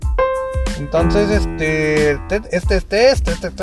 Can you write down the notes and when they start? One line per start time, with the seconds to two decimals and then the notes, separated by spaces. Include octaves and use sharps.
0.18 C5
0.97 E2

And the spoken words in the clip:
Entonces, este. Este, este, este, este, este,